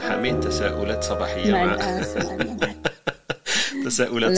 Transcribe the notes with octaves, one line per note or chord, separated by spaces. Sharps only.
B3 E4
D#2 G#2 F#4 D#5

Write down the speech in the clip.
حميد تساؤلات صباحية مع تساؤلات